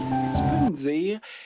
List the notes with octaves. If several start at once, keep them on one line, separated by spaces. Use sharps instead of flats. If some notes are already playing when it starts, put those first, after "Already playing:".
Already playing: C3 A5
C3 G5
C#2 F#5